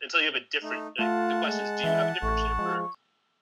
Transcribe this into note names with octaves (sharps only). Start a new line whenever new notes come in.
A3 D#4
A3 F4 F#5 A5
G#3
E3 E5
A1 A3 C#6
F3 G#3